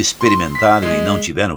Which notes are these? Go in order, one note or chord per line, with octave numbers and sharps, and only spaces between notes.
C6
B6
G#3